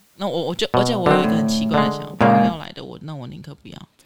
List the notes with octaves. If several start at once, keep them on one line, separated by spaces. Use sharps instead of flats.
B2
D3 F#3 C4
A2
D3 G#3
A#2 C#3 G#3 A#3 F5